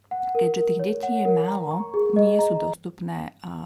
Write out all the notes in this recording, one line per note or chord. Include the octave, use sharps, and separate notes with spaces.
F#5
A#4
A#4
C#5
F#5
A#4
A#5
C#6
G#4
D#5
A#5